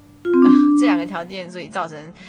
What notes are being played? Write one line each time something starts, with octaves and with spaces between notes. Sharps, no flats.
F4
C4
D4